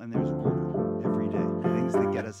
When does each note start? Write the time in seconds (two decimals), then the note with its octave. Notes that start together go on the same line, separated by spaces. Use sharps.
0.15 D2 D3 F3 A3 C4
0.45 D2 D3 F3 A3 C4
0.74 G2 F3 A3
1.04 G2 F3 A3
1.34 G2 F3 A3
1.64 G2 F3 A3
1.94 G2 G3 F4